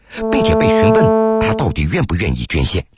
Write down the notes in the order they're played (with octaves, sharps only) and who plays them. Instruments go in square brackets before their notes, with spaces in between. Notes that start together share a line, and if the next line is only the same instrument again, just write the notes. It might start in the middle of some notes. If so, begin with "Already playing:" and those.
[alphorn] A3